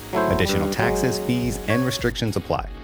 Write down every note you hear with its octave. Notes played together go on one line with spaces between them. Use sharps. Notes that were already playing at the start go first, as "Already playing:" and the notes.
F#3 A3 E4 C5
G2 G3
F#3 G#3
C#5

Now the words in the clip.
Additional taxes, fees, and restrictions apply.